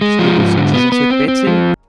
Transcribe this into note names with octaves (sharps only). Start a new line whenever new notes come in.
G#3
F3
G#2
D3
B3
B3
C4
C4
F3